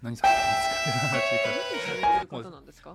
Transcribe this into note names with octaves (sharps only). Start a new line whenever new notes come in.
E5 G5
C#5
B4
A#4
G#5